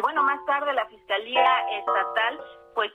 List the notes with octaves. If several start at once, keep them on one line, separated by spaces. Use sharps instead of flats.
F#4 C5 A5
F4 A#4 C5 D#5 F5 G5
F4 A#4 D5 F#5 C#6 D#6
C5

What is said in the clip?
bueno, más tarde la Fiscalía Estatal pues